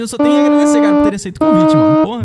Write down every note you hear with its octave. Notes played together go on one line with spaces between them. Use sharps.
D4
D#4